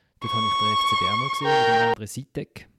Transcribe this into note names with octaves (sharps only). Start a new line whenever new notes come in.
C#6
A#4 G5